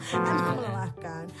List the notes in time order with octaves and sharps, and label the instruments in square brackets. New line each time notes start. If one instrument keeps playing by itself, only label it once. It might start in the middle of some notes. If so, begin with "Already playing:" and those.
[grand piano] A2 F#3 B3 F#4 A4 [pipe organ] F3